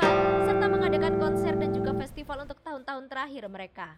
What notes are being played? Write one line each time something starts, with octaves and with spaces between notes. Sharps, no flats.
A2 F3 G3